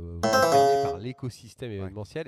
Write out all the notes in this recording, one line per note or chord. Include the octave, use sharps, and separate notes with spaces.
A2
C4
E3
C#3